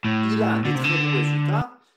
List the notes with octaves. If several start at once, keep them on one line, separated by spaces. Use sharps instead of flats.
A2
D3
C3
D3